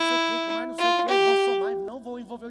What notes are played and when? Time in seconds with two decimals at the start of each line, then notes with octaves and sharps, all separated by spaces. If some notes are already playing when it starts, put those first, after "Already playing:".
Already playing: E4
0.78 F4
1.08 G4